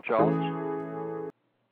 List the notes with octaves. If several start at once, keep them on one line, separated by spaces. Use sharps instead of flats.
E3 A3 C#4 G#4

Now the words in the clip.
Charles?